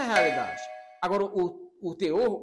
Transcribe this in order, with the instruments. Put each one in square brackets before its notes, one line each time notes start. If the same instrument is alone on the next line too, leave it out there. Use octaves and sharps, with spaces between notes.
[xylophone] D#5 F#5 G#6 C#7 D#7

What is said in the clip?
é a realidade. Agora, o, o teor,